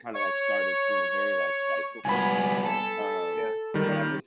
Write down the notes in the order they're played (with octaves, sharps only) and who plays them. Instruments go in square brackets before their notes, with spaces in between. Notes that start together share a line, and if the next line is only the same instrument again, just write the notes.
[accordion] C#5 C#6
[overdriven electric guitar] C2 B3 [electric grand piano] G#5 B5
[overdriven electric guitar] A4
[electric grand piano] D#3 G3